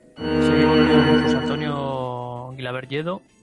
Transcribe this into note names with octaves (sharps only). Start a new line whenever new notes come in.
E2 D#3 F#6